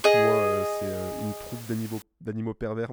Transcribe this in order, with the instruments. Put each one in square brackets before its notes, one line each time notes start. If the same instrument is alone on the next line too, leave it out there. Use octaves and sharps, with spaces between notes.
[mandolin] G#4 D#5